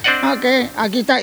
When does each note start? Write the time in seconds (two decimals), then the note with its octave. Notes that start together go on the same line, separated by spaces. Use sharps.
0.04 C4 D4 C5 D5 D#5 F#5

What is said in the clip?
Ok, aquí está.